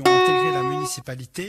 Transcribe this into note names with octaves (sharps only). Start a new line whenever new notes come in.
F#4